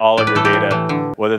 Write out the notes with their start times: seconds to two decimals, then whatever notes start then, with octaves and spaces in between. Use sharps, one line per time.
0.17 A2 D5
0.27 B4
0.35 E3 A3 A4
0.45 G4
0.53 A2
0.71 E3 A3
0.89 D3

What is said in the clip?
all of your data, whether